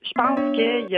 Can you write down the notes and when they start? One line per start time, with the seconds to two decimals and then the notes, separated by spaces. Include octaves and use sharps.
0.16 B3
0.24 D5
0.37 D4 C#5
0.58 D5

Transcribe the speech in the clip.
je pense qu'il y